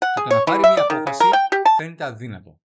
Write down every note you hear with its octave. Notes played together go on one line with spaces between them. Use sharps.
F#5
G#4
C#5
E3
E5
D5
D#3
C#3
A#4
G5
G4
A5